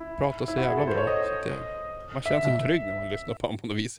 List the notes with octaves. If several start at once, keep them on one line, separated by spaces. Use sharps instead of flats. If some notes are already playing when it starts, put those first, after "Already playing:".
Already playing: E4
E4
F#4
G#4
A4
C5
C#5
D#5
E5